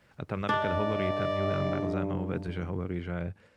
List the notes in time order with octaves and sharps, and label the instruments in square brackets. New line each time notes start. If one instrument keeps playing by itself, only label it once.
[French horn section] G2 [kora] D4 [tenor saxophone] D5 [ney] D#5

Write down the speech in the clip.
A tam napríklad hovorí ten Julian Barnes zaujímavú vec, že hovorí, že,